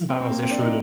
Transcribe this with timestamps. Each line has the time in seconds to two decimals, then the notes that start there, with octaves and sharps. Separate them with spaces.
0.09 C4
0.20 C4
0.31 A#3
0.43 C4
0.51 D4
0.59 D#4